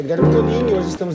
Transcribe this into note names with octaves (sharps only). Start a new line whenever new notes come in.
D#2 D#3 F#3 C4